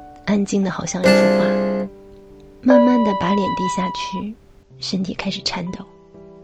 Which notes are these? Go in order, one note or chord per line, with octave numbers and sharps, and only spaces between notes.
C2 D4 F4 G#4 C5 A5
D5 B5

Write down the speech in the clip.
安静的好像一幅画，慢慢的把脸低下去，身体开始颤抖。